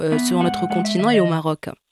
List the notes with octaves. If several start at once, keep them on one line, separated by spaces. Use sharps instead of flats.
B3 E5
G#2 F#5
G#3 F#5
E5
D#3 E5
D#5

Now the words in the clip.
euh, sur notre continent et au Maroc.